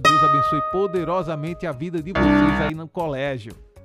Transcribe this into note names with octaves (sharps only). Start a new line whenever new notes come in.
D#5
C2 D4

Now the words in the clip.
Deus abençoe poderosamente a vida de vocês aí no colégio.